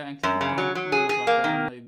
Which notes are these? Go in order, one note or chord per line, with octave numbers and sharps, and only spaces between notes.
F#2
C#3
F#3
F#3
G#4
G#4
A#3
D#3